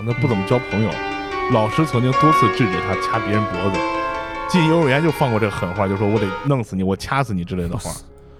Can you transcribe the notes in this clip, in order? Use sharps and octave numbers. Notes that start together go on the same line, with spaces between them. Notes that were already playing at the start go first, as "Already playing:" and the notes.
Already playing: D5
D4
G4
D4
D4
G4
G4
F#4
F#4
C#4
C#4
A#3 C#5
F#4
F#4
A#3
C#4
E4
C#4
A4
E4 C5
C#4
A4
C#4
D4 A#4
G#4
A#4
D4
A#4
G#4
F4
G#4
D4
G#4
B3 A#4